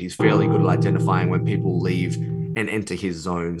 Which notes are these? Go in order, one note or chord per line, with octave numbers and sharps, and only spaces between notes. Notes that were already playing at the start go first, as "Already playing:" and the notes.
A#2 D#3 E3 G4